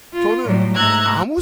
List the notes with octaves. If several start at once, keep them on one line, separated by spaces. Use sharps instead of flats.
F4
A2 F#3 G3
G#2 A3 A#5 E6 F#6 G#6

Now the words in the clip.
저는 아무